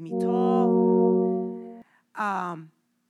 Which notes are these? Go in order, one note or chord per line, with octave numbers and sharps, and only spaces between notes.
F#3 A#3